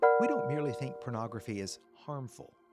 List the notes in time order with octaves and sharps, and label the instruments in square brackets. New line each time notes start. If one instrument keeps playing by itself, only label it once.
[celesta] A#4 D5 F#5 B5 F6